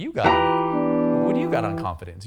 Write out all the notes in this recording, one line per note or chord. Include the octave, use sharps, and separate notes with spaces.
E3 F4 G4 B4 A#5
B3 D4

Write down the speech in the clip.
you got on it? What do you got on confidence?